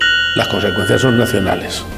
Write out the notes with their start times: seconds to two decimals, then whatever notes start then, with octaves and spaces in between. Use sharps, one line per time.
0.01 F6 F#6 A#6 F7 F#7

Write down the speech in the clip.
las consecuencias son nacionales.